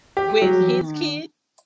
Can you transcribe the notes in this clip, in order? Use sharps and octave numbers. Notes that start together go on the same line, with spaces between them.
G4
F#3